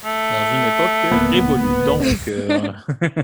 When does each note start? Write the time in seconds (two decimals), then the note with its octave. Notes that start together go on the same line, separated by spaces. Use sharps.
0.05 A3
1.11 D1 C#2 A#3 B3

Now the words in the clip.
Dans une époque révolue. Donc, euh,